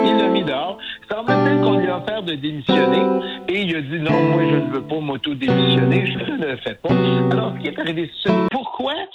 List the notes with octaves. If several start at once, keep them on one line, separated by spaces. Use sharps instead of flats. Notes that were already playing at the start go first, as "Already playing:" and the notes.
Already playing: A3 C4 E4 A4
B2 G3 D4 G4
G3 C4 F#4 B4
D3 A3 E4 B4
C3 F#3 B3
C3 F#3 B3
F#3 A3 E4